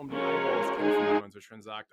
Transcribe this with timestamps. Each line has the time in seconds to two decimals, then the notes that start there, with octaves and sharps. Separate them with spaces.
0.10 F3 G#3 C#4 F#4 A#4 C#5
0.79 F3 G#3 D#4 G#4